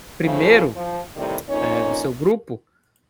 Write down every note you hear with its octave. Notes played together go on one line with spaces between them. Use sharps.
F2 A2 C#3 F3 A3
F3
A2 C3 D#3 G3
F2 A#2 C#4 D#4 C#5